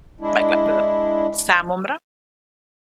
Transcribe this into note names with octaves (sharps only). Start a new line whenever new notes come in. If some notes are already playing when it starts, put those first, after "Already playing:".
G#3 D4 E4